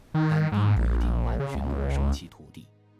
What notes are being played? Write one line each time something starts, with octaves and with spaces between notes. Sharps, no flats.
D#3
G#2
A#1
C#3
C#2